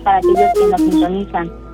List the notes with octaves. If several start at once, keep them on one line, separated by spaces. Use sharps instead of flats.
F4
F5
G#4
D#4
D#4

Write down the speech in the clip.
para aquellos que nos sintonizan